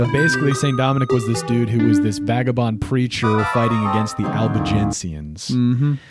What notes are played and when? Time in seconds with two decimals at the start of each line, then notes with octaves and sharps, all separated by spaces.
0.04 E4
0.18 G6
0.34 G4
0.51 D#6
1.10 G4
1.35 E3
1.79 D4
3.23 B4 D#5 F#5 D6 D#6
3.38 E5 F5 A5 B5 D6
3.53 C#5 D#5
3.70 D#5 A#5
3.85 C4 A4 D#5
4.23 D3 D#3 F#3 G#3 C4 D#4
4.54 D2 A#2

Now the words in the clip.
But basically, St. Dominic was this dude who was this vagabond preacher fighting against the Albigensians, Mm-hmm.